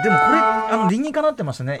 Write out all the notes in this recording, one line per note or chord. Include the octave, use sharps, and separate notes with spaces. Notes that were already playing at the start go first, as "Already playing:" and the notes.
Already playing: F#5
A4
A3
A3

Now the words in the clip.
でもこれあの理にかなってますね。